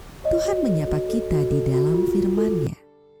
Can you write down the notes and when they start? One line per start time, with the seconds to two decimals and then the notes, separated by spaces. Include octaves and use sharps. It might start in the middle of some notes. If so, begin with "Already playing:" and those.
0.24 C#5 D#5
0.45 F#4
0.66 A4
0.88 F#4
1.09 A4
1.31 F#4
1.51 A4
1.74 F#4
1.94 F4
2.15 F4
2.37 A4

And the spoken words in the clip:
Tuhan menyapa kita di dalam firman-Nya.